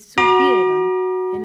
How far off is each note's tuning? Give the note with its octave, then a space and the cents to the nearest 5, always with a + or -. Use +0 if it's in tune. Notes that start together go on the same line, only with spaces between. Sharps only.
F#4 +0 A#5 +40 D6 +40